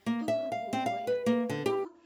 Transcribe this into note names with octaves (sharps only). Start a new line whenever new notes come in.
A#3
E5
F5
C4
F5
B4
A#3
D3
G4